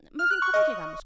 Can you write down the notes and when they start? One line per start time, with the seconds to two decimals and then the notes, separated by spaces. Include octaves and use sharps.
0.19 F6
0.31 F#6
0.42 C#6
0.54 D#5